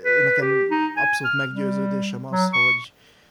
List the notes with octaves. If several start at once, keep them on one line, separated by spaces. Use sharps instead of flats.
B4
G4
D#4
G#5
F6
G3
F#3
C#6